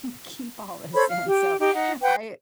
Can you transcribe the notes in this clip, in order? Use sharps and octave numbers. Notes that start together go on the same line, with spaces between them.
A4 C5 C#5 B5
F5 F6
G4
D#4 G4
D#4 F#5
B4 F#5 G5